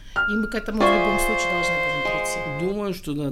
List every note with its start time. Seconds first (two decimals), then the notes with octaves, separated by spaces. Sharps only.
0.16 F6
0.80 F4 G#4 C5 D5 E5 G#5 C#6
2.05 G#3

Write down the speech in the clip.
и мы к этому в любом случае должны будем прийти. Думаю, что да.